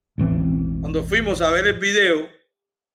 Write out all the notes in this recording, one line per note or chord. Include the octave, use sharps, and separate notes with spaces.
E1 A1 E3 C4